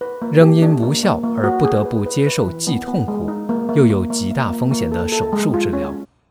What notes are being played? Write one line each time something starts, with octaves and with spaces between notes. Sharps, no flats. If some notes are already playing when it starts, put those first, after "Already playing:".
B4
A#3
G4
D4
A#3
A#3
A#3
F#4
G#4
B4
B4
B4
E3
B3
B3
G#3
D#4
A#3
A#3
A#3
A#3
A#3
A#3
A#3
A4
A4
G#3
F4
C#4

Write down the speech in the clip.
仍因无效而不得不接受既痛苦又有极大风险的手术治疗。